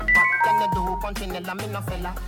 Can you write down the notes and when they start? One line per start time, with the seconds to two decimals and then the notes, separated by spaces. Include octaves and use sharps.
0.08 B6
0.16 C6
0.24 C#7
0.32 G6
0.41 A#5